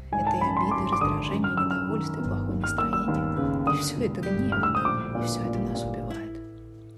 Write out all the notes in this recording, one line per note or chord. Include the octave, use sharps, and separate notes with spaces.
G#1 G#5
A5
F#2 B5
C6
G#1 D6
D6
D3 D#6
F#2
F6
F#2 E6
F6
D#3
B3
D#2
F6
A#3 E6
E6
D#2
C#3
D3 D#6
E1
G3
D2 F6
E6
D#6
A#1 D6
A#2
A#2
A#2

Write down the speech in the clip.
Это и обиды, и раздражение, и недовольство, и плохое настроение. И все это гнев. И все это нас убивает